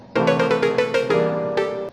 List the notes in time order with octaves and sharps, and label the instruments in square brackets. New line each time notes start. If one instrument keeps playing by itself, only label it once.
[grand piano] C3 E3 A3 [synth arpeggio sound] A#4 C5
[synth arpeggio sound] B4 C#5
A#4 C5
A4 B4
G#4 A#4
A4 B4
A#4 C5
[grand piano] E3 G3 A#3 D4 [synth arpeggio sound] G#4 A#4
[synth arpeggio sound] G4 A4